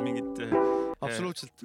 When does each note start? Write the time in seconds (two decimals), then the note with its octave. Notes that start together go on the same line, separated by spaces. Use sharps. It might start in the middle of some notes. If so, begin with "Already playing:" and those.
Already playing: C#4 G4 B4
0.52 E4 G4 B4